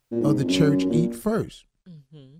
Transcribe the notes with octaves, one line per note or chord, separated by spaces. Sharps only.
A#2
G#2
F2
F#2
F#2
A#2